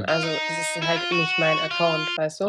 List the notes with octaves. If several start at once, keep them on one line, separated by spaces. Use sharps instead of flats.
F4
D#4
E4
F4
F#4
F4